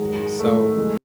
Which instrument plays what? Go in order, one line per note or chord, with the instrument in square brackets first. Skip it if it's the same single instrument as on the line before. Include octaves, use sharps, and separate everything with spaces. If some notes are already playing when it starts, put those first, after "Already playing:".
Already playing: [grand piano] G#2 D#3 F#3 [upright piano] G#3
[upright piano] A3
[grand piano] E3 G#3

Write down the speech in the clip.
So